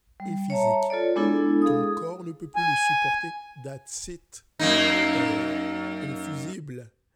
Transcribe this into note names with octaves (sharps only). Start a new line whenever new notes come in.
G3
C#5 E5 A5 A#5
F4 A4 C#5 D5
G#3 B3 D4 E4 G#4 A4
G#4 F5 D#6
G#5
F#2 A#3 D#4